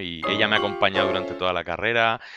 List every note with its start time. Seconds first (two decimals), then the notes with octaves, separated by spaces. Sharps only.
0.23 F#1 G#3 C#5 D#6 C7
0.55 F4 G4 C#6 F#7
0.94 C#4 F4 A4 C5 C#5 E5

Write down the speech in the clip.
Y ella me ha acompañado durante toda la carrera,